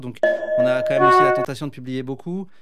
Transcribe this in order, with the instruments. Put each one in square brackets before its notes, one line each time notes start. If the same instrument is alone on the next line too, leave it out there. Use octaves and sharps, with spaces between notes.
[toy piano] D#5
D#5
[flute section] F#4 [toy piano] D#5